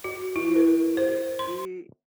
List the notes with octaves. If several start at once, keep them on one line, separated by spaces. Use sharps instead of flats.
F#4
E4
A#4
C5
C6